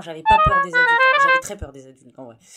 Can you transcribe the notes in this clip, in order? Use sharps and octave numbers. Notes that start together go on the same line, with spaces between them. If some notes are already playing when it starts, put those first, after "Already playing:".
A5
D#5
C#5
B4
A#4
C5
D5
C#5
C5